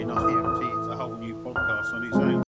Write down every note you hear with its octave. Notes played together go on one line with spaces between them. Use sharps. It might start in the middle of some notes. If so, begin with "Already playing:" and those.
Already playing: A2 E3 A3
D#6
D#6
F6
C3 F3 G#3